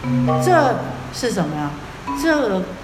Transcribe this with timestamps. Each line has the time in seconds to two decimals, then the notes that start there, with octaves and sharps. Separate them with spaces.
0.03 C3 B3
0.27 A#4 D#5 G5 C#6 D6
2.07 C#4 B5